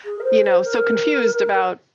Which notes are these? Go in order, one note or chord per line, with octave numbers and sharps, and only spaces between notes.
G#4
A#4
C5
C5
A#4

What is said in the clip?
you know, so confused about